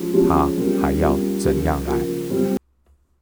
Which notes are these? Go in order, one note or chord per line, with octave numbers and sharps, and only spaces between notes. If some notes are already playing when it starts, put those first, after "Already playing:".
Already playing: F3 G#3 C#4 F4
F3 G#3 C#4 F4
G3 A#3 C#4 F4
G3 A#3 C#4 F4
C#3 F3 A#3 F4
C#3 F3 A#3 F4
G3 C4 F4